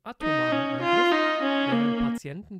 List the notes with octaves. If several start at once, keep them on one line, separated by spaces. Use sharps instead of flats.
D#4
C#4
F4
D#4
C#4
A#3